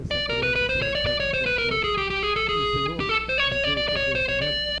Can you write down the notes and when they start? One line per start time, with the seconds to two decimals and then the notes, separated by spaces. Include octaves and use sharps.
0.11 D5
0.30 A#4
0.43 B4
0.56 B4
0.69 C5
0.82 C#5
0.95 D5
1.07 D5
1.20 C#5
1.34 C5
1.46 B4
1.58 A#4
1.71 A4
1.84 G#4
1.98 G4
2.10 G4
2.23 G#4
2.36 A4
2.49 G#4
3.00 G4
3.09 A4
3.29 C5
3.38 C#5
3.52 C#5
3.64 D5
3.77 D5
3.88 D5
3.96 C#5
4.15 C5
4.28 C#5
4.42 D5